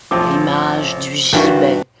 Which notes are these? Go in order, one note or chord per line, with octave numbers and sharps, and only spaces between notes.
A1 F3 C4 D6
G2 D#3 E3 G3 F#4 C#6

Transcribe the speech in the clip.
l'image du gibet,